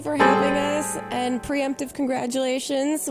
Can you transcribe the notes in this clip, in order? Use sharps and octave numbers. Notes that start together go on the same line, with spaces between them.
G3 C4 G#4 A4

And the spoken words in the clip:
for having us. And preemptive congratulations